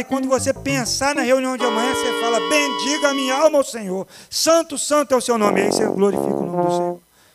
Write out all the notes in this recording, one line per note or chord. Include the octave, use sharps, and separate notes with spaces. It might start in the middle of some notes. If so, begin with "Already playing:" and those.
C4
G2
A1
D3
F#1
D#4
D4 G#4 A#4 B5 C#6
F#1
C#2
F3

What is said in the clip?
e quando você pensar na reunião de amanhã, você fala: Bendiga a minha alma ao Senhor. Santo, santo é o seu nome. E aí você glorifica o nome do Senhor.